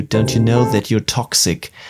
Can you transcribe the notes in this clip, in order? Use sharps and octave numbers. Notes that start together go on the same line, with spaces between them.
D2 C3 D#3 C5
A4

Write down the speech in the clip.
Don't you know that you're toxic?